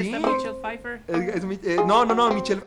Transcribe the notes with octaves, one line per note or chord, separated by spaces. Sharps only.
C4 C5
A#3
G#3 F4 G#4
F#3
F#3 C4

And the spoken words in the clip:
está Michelle Pfeiffer. Es- es eh, no, no, no, Michelle...